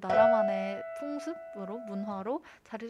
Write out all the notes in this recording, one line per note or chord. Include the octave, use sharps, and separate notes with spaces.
E5 F#5